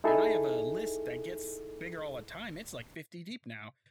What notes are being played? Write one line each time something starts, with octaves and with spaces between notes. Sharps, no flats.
D#4 E4 G#4 A4